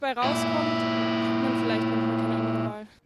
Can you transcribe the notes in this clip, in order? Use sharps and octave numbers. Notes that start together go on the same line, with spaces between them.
A#2 E4